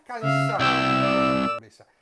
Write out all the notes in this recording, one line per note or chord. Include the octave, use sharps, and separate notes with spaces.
C#3 E5 F5
C2 G5 E6
D5